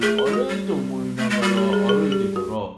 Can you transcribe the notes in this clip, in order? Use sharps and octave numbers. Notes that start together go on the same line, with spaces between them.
A3 G#4
G#4
G#3
F#4
G3
A3
G#3
G3 F#4
G4
G#4
G#4
G4
F#4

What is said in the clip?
あれって思いながら歩いてたら